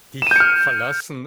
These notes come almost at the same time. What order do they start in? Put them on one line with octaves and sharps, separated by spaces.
E7 D#7 G6 C#7 F6